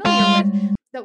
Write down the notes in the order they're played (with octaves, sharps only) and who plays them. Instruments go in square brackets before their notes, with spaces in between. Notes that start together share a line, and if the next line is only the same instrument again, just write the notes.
[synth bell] G#3 [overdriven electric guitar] F4
[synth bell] G3